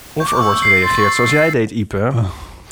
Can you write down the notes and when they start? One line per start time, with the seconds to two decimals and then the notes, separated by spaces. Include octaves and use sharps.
0.20 C#6 G6
0.26 D6
0.34 C#6
0.41 E6
0.62 C7
0.83 C6 A6
0.97 C#6